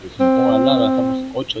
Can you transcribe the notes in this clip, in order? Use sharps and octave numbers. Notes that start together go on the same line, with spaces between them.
C4